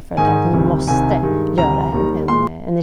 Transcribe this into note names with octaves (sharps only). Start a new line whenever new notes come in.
G#2 D#3 G#3 G#5
D2 C3 D#3 G3
C2 C3 D#3 G#5
G2 D#3 G#3
D2 C3 G3 A#5
D#2 D#3 G3
A#2 G#3 C6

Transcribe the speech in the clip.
företag, ni måste göra en, en, en